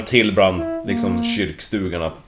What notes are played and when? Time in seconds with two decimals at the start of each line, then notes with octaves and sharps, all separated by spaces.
0.58 E4
0.87 A#3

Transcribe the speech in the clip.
till bland liksom, kyrkstugorna